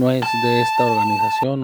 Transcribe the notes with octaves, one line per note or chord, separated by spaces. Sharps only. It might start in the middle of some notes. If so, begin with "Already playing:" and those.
A5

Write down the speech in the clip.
no es de esta organización